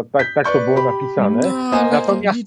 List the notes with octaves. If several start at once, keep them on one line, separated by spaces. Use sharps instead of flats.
G6 B6
B4 D5 C#6 G6
G4 B5
A#3 C5 D#5 G#5